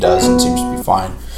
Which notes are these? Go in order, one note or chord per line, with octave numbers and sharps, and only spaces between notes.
F#4
B3